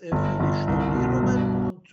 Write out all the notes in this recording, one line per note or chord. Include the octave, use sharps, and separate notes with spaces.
G1
G1
C2
B2
G2